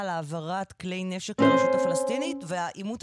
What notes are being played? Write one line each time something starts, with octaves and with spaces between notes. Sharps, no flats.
C4 C#4 C5